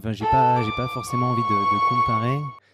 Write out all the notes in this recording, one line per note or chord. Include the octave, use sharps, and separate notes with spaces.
A4
D6
C#6